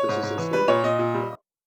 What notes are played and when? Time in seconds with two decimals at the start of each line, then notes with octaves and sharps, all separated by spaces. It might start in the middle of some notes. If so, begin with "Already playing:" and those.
Already playing: C#5
0.09 G#2
0.23 G#2
0.38 E3
0.53 G3 B4
0.68 A#2 C#5
0.83 A#2 D#5
0.99 A#2
1.14 G3